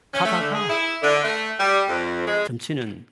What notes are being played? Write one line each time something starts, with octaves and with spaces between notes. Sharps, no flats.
C#4
A3
D3
G#4
E4
D3
A3
G3
F2
G#3